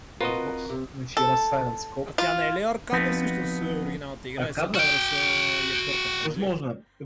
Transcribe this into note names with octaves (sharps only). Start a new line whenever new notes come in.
C4 F4 F#4 A#4 B4 D#5
C3
A4
F4
F3 B3 C4 D#4 F#4
F#4 G5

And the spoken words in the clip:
Xbox. Имаше една Silent Scope. А тя не е ли аркадна всъщност е, оригиналната игра? Аркадна? И след това да се я портнаха. Нали? Възможно е.